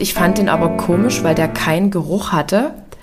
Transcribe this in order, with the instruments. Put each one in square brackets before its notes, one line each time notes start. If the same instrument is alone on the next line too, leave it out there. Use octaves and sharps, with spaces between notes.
[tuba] G2 [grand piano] A3
[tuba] F#2 [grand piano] A3
[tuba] G2 [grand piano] A#2
[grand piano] A3